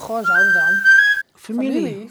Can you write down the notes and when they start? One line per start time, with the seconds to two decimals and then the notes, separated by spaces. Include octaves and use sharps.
0.25 F6
0.35 G6
0.84 G6
0.98 G#6